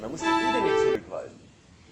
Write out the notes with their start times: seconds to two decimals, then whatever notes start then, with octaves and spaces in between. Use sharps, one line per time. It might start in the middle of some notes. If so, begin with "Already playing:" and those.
0.22 E4 A5
0.63 G4 A4